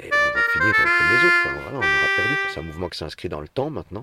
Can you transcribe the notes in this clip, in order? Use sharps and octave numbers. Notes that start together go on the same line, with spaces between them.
D5
A#4
A#4
C5
A4
F4
G4